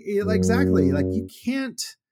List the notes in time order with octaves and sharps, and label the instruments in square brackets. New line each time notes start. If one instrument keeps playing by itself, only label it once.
[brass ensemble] F#2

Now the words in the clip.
exactly. Like you can't.